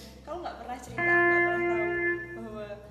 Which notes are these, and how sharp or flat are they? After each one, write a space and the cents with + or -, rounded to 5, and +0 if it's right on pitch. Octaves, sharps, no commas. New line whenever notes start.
F4 -10